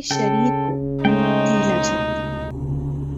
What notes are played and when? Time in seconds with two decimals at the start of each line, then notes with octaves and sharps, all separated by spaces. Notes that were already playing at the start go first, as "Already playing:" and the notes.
0.11 C#3 A4 G5
1.05 G#3 A3 C#4 D#4 C5 G5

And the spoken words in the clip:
शरीर को ढीला छोड़ दें।